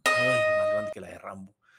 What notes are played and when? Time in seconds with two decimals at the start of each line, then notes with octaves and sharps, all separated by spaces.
0.06 D#5